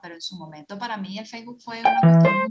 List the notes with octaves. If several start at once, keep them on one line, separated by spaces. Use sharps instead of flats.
G5
E3
C5